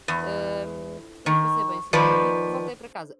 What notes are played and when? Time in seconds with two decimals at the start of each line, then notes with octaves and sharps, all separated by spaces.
0.08 E2
1.26 D#3
1.93 D#3 F3 B4 D5